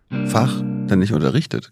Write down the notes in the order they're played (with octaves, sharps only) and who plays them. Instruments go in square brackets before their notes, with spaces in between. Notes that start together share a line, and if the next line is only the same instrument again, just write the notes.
[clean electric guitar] C3 G3 A#3 D4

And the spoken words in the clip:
Fach dann nicht unterrichtet?